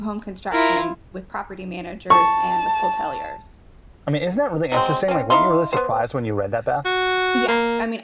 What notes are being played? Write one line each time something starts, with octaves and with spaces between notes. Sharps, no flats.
E4 F4 A#4
A5 C#6
F#3 G#3 C4
C4 C#4
D#4 E4 F5 C6
B3 C5
F#4
A#3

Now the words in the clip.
home construction with property managers and with hoteliers. I mean, isn't that really interesting? Like, weren't you really surprised when you read that, Beth? Yes. I mean,